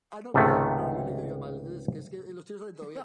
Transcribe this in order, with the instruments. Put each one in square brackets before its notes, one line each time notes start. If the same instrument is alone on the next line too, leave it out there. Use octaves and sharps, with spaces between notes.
[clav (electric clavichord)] C#2 G#2 C3 D#3 A3